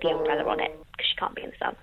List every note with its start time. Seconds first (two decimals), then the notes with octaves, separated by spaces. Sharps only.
0.04 E3
0.11 A2
0.18 D#3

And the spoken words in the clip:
the umbrella on it because she can't be in the sun.